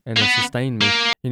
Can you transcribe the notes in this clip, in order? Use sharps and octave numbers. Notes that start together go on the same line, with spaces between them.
A#3
B3
A#3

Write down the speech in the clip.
and a sustain me. You